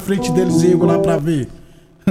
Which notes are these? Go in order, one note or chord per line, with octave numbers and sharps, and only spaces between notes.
B3
E3
G3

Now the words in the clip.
frente deles e lá pra ver.